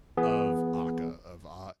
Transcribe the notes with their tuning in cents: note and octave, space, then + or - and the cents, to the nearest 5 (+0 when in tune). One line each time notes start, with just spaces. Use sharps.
E3 +35 B3 +0 G#4 +0